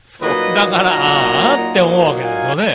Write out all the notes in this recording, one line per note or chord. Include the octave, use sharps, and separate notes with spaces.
A#2 F#3 A#3 D#4 B4 D#5
F#5 A#5
A#2 F#3 A#3 D#4
F5 G#5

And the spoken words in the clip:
そう。だから、あーって思うわけですよね。